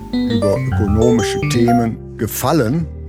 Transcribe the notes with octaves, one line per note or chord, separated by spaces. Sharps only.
B3
A#3
D5
C3
F#2
D#2
A4
G4
D3
B3
F5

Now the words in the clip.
über ökonomische Themen gefallen,